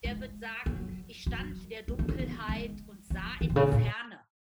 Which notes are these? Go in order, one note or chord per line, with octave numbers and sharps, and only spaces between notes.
G#3
F#3
F#3
G#3
A3
C#4
B3
G#3
F#3
D#3
B2
C#3
A2